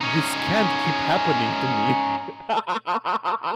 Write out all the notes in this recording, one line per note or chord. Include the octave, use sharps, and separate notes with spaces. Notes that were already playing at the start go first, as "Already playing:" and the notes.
C#4 D#4